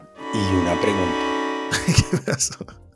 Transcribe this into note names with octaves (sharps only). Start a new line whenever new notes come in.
C#4 D#4 F#4 A4 D5 B5